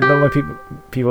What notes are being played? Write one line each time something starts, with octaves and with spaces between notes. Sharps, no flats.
G4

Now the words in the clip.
not many people people